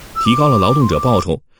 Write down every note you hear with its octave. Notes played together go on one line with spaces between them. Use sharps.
E6
D6
C6
D6